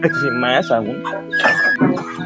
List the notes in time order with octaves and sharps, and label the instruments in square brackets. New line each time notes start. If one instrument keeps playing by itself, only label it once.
[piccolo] G#6
F6
G#6
A6
G#6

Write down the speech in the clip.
sin más aún.